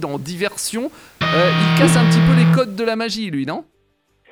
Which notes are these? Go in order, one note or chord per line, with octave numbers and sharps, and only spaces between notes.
E3 D#5